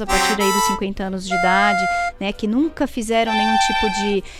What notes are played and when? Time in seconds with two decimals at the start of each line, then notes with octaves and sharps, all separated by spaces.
0.09 F#3 C4 G4
0.40 A4 B5
1.31 F5
3.26 G5 A5